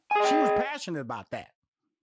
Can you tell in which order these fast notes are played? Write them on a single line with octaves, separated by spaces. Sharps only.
G#5 G#4 D#5 G5